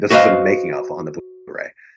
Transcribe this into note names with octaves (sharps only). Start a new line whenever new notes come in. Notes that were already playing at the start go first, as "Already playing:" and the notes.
F#4 B4 C5 D#5 F5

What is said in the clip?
This was the making of on the Blu-ray.